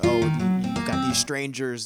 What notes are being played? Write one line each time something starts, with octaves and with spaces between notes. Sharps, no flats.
F4
D#3
F#3
C4
A#3
C4
A#2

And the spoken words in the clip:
Oh, you, you've got these strangers.